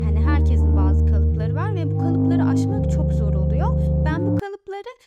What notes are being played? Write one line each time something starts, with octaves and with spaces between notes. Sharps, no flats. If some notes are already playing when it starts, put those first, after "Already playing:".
Already playing: D#2 D#3
D#4
D4
G#2 D#3
C4
D2 D3 F3
G#2 F3 D4